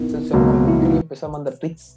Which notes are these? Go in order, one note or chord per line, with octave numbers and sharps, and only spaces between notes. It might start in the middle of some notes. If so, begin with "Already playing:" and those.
Already playing: B3 D#4 E4 A#4
C#2 B2 F#3 A#3
F#4
E4
D#4